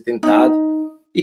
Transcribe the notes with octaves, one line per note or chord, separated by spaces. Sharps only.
D#4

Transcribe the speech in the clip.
tentado, e